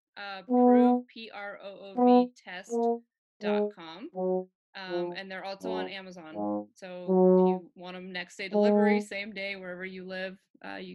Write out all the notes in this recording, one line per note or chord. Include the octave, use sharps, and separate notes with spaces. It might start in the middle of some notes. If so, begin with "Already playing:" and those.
B3
B3
A#3
G#3
F#3
F3
F#2
G#2
F#3
G#3